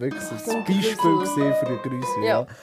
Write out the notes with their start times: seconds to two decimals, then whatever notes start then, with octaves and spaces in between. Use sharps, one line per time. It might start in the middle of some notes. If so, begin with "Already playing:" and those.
0.11 D#4
0.50 A5
0.84 G#4
0.99 B5
1.20 D4
1.41 D#5
1.66 C5
2.02 B4